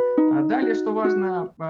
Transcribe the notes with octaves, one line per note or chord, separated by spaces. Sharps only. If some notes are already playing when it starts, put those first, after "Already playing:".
Already playing: F#4 B4
D#4
F#4
F#4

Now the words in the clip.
Э, далее, что важно